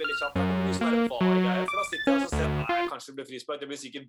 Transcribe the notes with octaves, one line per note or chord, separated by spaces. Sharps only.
F6
F#2
A#3
F#3
D6
A6
C#4
D2
F4